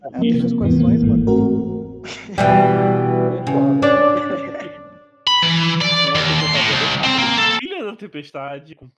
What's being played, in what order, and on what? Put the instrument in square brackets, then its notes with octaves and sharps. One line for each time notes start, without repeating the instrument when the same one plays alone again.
[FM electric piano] F3 A#3
C3
E2 G#2 C3 E3 B3
A2 E3 A#3
G1 G#2 E3 A3
A3 C4 F#4 A#4
[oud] B2 E3 G3
C#3
D4 C#5 D5
[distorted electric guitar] B5
E3
D5
D#2
C6
A2
C2
C4
A#3
A4